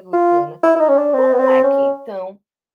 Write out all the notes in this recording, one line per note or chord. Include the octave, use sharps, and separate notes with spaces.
F4
E4
E4
D#4
C#4
D4
C4
B3
C4
C#4